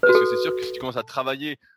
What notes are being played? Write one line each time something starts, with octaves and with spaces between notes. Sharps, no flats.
B4
F#4
A4